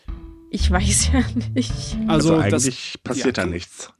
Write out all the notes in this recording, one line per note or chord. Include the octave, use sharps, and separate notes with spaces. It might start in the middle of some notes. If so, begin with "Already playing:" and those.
E4
D2
D#1
D#2
A2
D3
A3
C4
G#2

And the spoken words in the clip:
Ich weiß ja nicht. Also, also eigentlich das, passiert ja, da nichts.